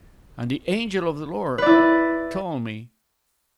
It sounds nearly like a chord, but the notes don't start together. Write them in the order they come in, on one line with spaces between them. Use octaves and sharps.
B4 D5 E4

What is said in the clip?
And the angel of the Lord told me